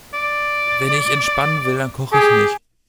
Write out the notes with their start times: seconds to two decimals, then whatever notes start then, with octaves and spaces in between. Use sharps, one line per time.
0.14 D5
2.12 G4 G#4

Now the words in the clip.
Wenn ich entspannen will, dann koche ich nicht.